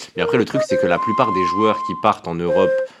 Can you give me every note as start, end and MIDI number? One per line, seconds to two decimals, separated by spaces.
0.16 0.40 70
0.54 0.64 75
0.69 0.93 72
0.96 2.00 84
2.48 2.83 72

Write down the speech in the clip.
Mais après, le truc, c'est que la plupart des joueurs qui partent en Europe